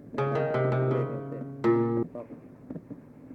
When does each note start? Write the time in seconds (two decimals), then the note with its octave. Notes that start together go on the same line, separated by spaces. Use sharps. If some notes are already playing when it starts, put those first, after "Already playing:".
0.18 C#3
0.35 D#3
0.54 C3
0.72 C3
0.91 C#3
1.64 A#2